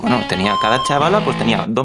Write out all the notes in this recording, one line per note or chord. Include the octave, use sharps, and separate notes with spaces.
C#4
C6
E3 A3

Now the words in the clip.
bueno, tenía cada chavala, pues tenía dos